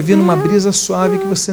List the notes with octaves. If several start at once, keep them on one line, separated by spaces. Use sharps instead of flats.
D#4
F4
F#4
G#4
G#4
G4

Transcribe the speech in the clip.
vir numa brisa suave que você